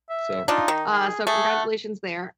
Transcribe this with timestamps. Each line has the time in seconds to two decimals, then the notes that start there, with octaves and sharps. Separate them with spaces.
0.09 E5
0.48 D4 D#4 F4
0.68 D#3
0.92 G#4
1.27 A3 G#4
1.48 F#5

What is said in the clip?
So Uh, so congratulations there.